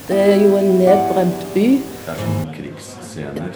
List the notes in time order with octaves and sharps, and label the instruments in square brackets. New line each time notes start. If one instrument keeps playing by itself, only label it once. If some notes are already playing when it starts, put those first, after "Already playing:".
[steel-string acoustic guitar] B3 E4 G4
[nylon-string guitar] E2 D5 F#5
[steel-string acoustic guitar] G#2 E3